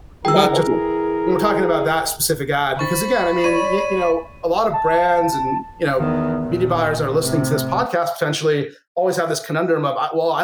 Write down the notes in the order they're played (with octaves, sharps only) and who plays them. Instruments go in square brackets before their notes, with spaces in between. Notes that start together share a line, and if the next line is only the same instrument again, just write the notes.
[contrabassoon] E3 [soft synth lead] G#4 [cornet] A#4 [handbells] G5 E6
[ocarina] C5 [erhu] B5 [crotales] C#6 A6
[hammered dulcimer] C#5 [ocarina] D5 [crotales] D#7
[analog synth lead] A5
[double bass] E2 D#3
D#2 A#2
A2 C3